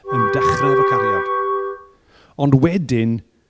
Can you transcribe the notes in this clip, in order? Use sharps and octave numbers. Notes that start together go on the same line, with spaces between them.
G4 B4 C#6